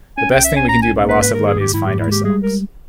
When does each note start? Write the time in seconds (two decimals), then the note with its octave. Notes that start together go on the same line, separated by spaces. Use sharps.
0.18 C#4 G#5
0.31 B1 G5
0.44 E5
0.52 C#4 G#5
0.69 A#2 A#5
0.82 G#5
0.87 C#4
1.04 A#3 B4
1.21 G#2 B4
1.34 A#4
1.39 D#3
1.47 G#4
1.56 G#2 G4
1.74 G#2 E4
1.87 G#2 G4
2.00 E4
2.07 G#3 G4
2.25 G3 G#4
2.43 A#4